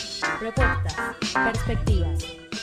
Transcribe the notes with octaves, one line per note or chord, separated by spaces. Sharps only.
D#3 G#3 D4 F4
F3 G#3 C4 D#4
C3 G3 A#3
C3 G3 C4